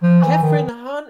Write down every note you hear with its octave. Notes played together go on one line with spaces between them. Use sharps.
F3
E3
D#3